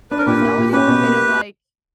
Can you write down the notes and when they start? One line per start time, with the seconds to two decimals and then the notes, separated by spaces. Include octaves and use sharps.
0.11 D4 B4
0.18 A#4
0.26 A#2 G4 B4
0.42 A#3
0.58 A#2
0.73 C#4 G4 B4
0.88 B2
1.04 A#3